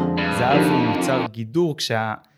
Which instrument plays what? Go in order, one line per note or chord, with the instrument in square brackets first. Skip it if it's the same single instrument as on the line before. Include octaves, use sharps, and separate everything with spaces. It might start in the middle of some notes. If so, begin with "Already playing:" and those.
Already playing: [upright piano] F2 D3 F3 G#3 C4
[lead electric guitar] G2
[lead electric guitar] F2 [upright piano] D3 F3 A#3 D#4 G4